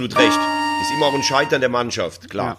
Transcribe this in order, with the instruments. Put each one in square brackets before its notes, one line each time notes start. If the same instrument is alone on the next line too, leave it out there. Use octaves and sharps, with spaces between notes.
[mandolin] C#4 D6 [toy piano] D4 D#5 [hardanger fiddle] A#5